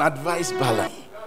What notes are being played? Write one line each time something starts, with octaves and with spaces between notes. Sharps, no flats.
F#4
E4